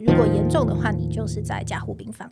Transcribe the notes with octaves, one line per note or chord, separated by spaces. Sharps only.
D#2 A2 D#3 F3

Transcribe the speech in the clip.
如果严重的话，你就是在加护病房。